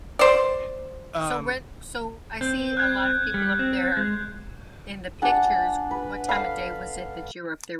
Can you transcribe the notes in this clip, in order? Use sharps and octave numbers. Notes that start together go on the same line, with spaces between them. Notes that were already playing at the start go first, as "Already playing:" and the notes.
C5 D5
C4 G6
F#6 G#6
G3
C4
G#3
D4 F#5 G#5 A5
B4
A4 F5 B5